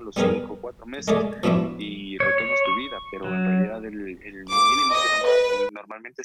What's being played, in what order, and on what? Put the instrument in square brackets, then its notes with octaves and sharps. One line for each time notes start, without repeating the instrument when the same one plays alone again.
[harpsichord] G3 B3 G#4 A#4 B4
G#3 A3 G#4 D5
F3 B3 D4 E4 F#4
[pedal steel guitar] C#5
C#5
C#6
F#3
[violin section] D6
D#5
B4